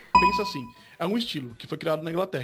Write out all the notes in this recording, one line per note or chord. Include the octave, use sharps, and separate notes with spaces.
B1 B5 D#7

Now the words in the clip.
Pensa assim, é um estilo que foi criado na Inglaterra.